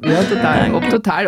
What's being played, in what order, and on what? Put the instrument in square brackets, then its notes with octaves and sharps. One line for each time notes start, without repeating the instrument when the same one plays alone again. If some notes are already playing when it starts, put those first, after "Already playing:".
[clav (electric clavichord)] A3 D#5
[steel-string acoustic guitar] B3
[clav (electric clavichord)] A#2 A#3
B1 F2 A#2
D#4 F#4 B4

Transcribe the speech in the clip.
ja, total, ob, total